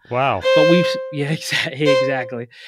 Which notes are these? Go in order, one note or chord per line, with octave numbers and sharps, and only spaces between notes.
C5
C5